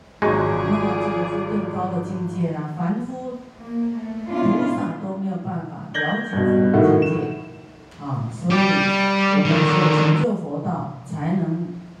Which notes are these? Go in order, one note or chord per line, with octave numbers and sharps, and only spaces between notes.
G#1 F#3 G#3 D#4 F4 G#4 D5 C#6
A#3
A3
G#3 B3 C#4 D4 E4 F4
G6 G#6 A#6 F#7 G7
G2 B2
A2 D#3 A3 F#4
E7
G3 G4
D3 D#3